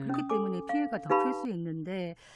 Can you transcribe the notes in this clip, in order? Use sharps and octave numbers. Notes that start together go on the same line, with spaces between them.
C#4 D#6
A4 G#5 D6
F5
D#4 G4 B4 F5 A5 B5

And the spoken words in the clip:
그렇기 때문에 피해가 더 클 수 있는데